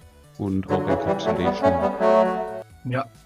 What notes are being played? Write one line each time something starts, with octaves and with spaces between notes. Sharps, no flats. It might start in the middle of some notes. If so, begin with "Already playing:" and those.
D3 F#3
C#3 E3
E3 G3
F#3 A3
G3 B3
A3 C#4
G3 B3
F#3 A3